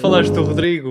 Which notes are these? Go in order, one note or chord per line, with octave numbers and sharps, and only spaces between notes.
G1 G2 F3 G#3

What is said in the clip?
falaste do Rodrigo.